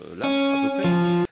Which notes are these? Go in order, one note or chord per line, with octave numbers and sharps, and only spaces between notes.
C#4
F3